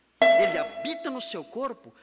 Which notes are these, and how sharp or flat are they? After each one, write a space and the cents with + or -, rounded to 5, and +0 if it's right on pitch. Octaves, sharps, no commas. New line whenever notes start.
E5 +20